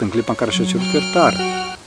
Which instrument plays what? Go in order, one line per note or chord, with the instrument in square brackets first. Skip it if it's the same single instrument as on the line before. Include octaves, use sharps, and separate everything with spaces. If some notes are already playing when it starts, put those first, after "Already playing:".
[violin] C#5
[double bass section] F#3
[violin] G5 F6
[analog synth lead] F#4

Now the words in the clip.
în clipa în care și-a cerut iertare.